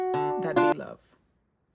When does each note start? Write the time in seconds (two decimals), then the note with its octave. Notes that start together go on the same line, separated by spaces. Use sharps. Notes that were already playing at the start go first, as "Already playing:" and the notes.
Already playing: F#4
0.14 D3
0.56 D4 F4